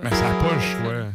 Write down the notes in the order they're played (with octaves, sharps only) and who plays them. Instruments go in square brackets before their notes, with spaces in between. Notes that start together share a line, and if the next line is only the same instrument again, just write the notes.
[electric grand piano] F#3 E4 G#4 A#4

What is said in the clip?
ben, ça n'a pas le choix.